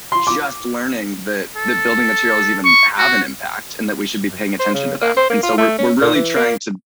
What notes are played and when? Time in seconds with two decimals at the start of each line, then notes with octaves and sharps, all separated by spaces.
0.12 C6
0.27 D6
1.56 A4
2.64 C#6
2.98 F#4
4.59 C5
4.74 C#3
5.02 A#3
5.17 C5
5.30 A#3
5.43 F4
5.58 A3
5.79 C#4
6.01 A#2
6.14 E3
6.36 A#3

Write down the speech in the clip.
just learning that that building materials even have an impact and that we should be paying attention to them. And so we're we're really trying to